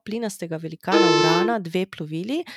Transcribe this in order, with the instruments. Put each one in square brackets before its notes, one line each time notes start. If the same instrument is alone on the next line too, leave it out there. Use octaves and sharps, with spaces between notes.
[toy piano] E4 A#4 D#5 [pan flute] F4 [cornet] A4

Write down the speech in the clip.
plinastega velikana Urana, dve plovili.